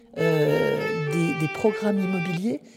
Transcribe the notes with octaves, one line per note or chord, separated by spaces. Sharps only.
A4
A#4
A4
G4
A4
G4